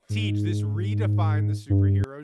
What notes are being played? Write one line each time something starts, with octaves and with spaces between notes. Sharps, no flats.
G#2
G2